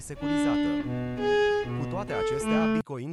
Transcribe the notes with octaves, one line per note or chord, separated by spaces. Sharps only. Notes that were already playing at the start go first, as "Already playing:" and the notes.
D4
B2
G#4
B2
A4
A3